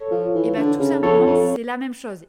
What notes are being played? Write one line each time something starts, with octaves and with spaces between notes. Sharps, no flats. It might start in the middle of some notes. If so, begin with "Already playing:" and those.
Already playing: A4 C#5
F3
E3
D3
C#3
F2 A4 C#5
F2